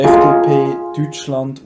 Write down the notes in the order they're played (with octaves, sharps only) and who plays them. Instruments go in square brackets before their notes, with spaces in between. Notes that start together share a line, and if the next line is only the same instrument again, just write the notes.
[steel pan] F4 G#4